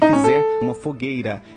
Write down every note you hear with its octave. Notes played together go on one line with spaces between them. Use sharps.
D#4
C#4
A4